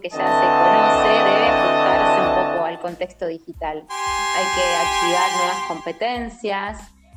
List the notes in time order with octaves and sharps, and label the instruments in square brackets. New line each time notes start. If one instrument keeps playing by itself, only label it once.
[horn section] D3 E3 C4 F#4 D#5 A5
[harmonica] G4 G#5 C6